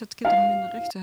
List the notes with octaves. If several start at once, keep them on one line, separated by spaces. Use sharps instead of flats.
F5